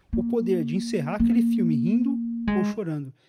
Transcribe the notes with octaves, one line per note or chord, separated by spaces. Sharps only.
A#3
A#3
G#3